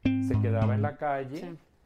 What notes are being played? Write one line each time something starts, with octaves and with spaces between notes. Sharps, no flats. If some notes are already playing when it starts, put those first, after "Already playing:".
G#2 C4
G#2
G#2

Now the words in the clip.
se quedaba en la calle Sí.